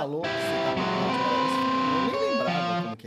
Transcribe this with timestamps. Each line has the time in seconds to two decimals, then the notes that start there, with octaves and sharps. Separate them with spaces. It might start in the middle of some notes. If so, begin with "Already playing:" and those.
0.24 E4 G4
0.77 F#3 G#3
1.09 C4 B4
2.14 C#5
2.47 F3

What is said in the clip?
falou que você estava no Pátio Bela Vista, eu falei, eu nem lembrava como que